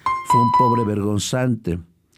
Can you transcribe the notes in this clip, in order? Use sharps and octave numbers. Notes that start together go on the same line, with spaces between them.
C6
B5
B5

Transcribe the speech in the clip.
fue un pobre vergonzante